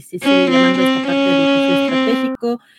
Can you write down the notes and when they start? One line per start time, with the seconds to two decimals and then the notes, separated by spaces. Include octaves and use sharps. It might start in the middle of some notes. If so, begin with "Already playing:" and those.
0.23 C#4
0.51 C4
0.79 C4
1.07 C#4
1.91 C4